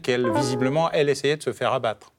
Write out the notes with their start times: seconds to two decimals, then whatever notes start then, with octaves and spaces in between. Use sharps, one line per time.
0.24 C5
0.30 E4
0.35 D4
0.41 G#4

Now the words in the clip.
qu'elle, visiblement, elle essayait de se faire abattre.